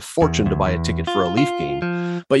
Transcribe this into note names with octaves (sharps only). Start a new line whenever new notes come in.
E2
D2
E2
F4
F4
F3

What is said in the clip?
fortune to buy a ticket for a Leaf game, but